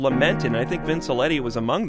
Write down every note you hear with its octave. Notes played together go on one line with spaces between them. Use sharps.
D#3 A#3 C#4 F#4 A#4
F#3 D#4 A#4